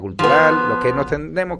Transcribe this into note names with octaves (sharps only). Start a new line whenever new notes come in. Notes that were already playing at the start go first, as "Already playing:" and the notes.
F3 B3